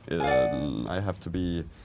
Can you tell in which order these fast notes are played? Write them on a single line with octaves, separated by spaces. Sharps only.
G#5 F5 D5 F#5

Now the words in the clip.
Um, I have to be.